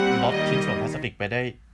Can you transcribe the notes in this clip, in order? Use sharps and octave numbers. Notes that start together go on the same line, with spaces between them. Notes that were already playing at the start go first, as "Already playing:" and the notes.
Already playing: A#2 G3 C4 F#5
D#3 G3 A#3 D#5
D#3